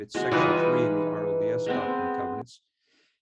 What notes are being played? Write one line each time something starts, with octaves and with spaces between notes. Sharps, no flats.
G#3 F#4 C6
E3 G3 G#3 D#4 F4 B4
G#3 B3 C4